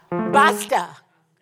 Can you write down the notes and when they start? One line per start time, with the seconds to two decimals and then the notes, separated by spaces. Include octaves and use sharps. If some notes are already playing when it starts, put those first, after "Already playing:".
0.12 F3
0.19 A3
0.26 F3
0.33 G#3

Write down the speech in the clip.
basta.